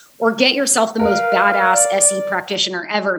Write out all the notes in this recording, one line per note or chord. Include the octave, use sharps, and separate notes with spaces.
A#4 B4 F5
D5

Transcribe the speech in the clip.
or get yourself the most badass SE practitioner ever.